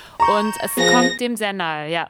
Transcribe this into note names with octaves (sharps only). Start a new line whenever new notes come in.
A#5 C#6 G6 E7
F3 B3 G#4 A#6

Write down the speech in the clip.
Und es kommt dem sehr nahe, ja.